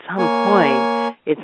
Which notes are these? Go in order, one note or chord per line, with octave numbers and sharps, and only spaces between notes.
A#3 C#5 G#5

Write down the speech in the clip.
some point, it's